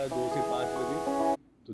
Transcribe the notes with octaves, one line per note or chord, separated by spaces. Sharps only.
E3
G#4
F#5
C#6
C#4
E3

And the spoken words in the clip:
है दो से पाँच बजे। तो